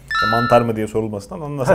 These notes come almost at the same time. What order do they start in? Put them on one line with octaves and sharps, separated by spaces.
A6 E6 F6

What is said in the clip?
İşte mantar mı diye sorulmasından anlasın.